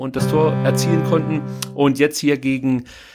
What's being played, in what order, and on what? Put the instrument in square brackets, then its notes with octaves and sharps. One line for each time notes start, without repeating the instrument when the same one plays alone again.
[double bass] C3 G3